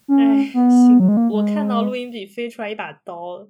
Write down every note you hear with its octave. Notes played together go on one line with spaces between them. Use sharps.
C#4
B3
F#3
G#3
A#3
G#3